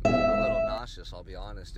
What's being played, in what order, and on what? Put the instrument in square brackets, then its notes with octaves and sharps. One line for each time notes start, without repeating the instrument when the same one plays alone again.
[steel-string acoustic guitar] E5